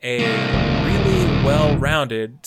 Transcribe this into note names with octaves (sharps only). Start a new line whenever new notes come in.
C2 A#3
D#1 C#2 C3
D#1 F2